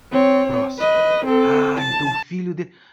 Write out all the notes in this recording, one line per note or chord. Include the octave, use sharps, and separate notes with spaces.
C4 C#5
B4 D#5
C4 A4
A5